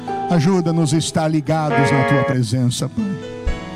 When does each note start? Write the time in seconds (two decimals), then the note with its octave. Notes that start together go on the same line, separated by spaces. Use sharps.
0.07 G4 G5
1.70 C#3 A#3 G#4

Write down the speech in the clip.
Ajuda-nos a estar ligados na tua presença, Pai.